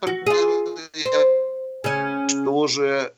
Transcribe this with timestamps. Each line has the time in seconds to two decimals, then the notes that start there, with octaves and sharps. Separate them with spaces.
0.07 F#4
0.27 F4 G#4
1.06 C5
1.84 C#3 C#4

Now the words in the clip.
примерно что же